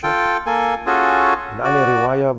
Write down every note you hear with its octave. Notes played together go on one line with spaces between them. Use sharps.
F4 A4 G5
A#3 A4 G#5
C#4 F4 F#4 G#4 A4
F#4 D5